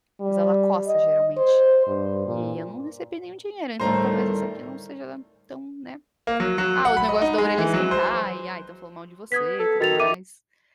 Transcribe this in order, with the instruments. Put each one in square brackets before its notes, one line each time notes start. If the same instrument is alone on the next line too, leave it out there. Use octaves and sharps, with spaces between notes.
[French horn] G3
D#5
C5
G2
A#2
[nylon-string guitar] D2 A2 D#3 [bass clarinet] G3 [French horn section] A3 [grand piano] C5 A#5
[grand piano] A#3
F#3
F#3
F#5
B5
D#5
D#4
G#3
E3
F#3
C5
[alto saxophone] B3 [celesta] D#6 G#6 B6
[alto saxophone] A4
[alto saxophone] D#3 [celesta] F#4 A6 F7
[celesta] E5 D6 D#7